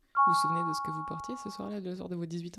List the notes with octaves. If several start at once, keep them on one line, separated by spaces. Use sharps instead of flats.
G#5 C#6 F6